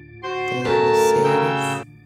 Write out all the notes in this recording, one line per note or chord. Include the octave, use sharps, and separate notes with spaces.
F#4 C5 C6
F#2 A3 A#4 A5
C#3 G5 E6